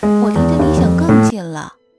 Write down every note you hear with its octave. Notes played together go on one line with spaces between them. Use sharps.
G#3
E2
D#2
F2
A2